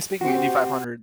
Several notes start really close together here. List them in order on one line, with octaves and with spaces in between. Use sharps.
F#4 C4 G4